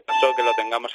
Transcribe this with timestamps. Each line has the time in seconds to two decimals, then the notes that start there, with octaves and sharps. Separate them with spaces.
0.09 A5
0.39 A5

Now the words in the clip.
pasó, que lo tengamos